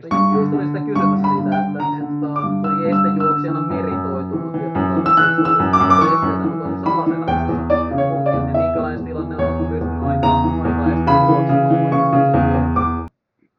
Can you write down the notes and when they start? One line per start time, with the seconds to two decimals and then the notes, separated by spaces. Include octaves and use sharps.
0.11 G2 C#6
0.32 D3
0.53 D3
0.75 D3
0.95 G2 C#6
1.16 D3
1.24 B5
1.38 G2
1.52 G5
1.59 D3
1.80 D3 A#5
2.00 D3
2.22 D3
2.36 D6
2.43 G2
2.64 D3 E6
2.85 G2
2.92 E6
3.06 D3
3.20 E6
3.28 D3
3.48 E3
3.70 F#2
3.91 F#2
4.11 F#2
4.33 E3
4.54 E3
4.75 F#2
4.96 E3
5.06 E6
5.17 E3 F#6
5.38 E3
5.45 E6
5.59 F#2
5.73 D6
5.80 F#2
5.90 D6
6.01 E3 C#6
6.22 F#2
6.44 E3
6.64 F#2
6.85 E3 B5
7.06 E3
7.28 E2 G5
7.49 E2
7.70 E3 D5
7.91 C#3
7.98 C#5
8.13 C#3
8.26 D5
8.33 E2
8.54 E3 E5
8.75 E2
8.96 E2
9.17 E3
9.38 E2 C#5
9.59 E3
9.81 E2
10.02 C#3
10.23 E2 A#5
10.44 E3
10.65 E2
10.86 E3
11.07 C#3 B5
11.28 E3
11.49 C#3
11.70 E3
11.91 C#3 C#6
12.12 C#3
12.34 E2
12.54 E2
12.76 E2 D6